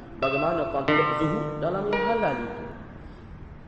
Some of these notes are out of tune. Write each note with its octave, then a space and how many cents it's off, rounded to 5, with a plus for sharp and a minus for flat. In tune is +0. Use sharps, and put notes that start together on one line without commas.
E5 +20
D3 +35
A#4 +35